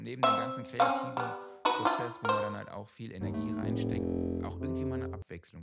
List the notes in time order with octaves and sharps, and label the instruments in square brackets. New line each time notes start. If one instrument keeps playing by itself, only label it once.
[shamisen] C4 E5
C4 C#4 F5
G3 B3
D#4 F#4 B4
E4 F4
A#4 C5
[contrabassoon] D#2 [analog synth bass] G#2
[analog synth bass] A3
[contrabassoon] F1 [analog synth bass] A2
[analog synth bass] F2
[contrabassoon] C3